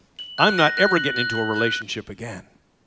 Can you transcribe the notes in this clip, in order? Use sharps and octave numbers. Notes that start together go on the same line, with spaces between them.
F#7
F#6
A#6
F#6
F#7
F#6
F#7
F#6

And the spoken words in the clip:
I'm not ever getting into a relationship again.